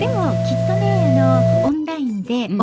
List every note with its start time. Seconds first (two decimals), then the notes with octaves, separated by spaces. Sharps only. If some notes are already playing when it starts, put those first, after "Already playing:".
Already playing: A#2 F3 A3 E5
0.80 E5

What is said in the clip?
でもきっとねあのオンラインでうん。